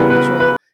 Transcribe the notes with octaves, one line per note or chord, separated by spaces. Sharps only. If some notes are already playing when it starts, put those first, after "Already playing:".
Already playing: C#3 E3 G3 B3 A#4
B4
B4